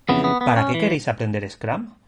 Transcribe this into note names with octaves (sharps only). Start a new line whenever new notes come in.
F2 C#3 E3 B3
B3
B3
C#4
E3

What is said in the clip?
¿Para qué queréis aprender Scrum?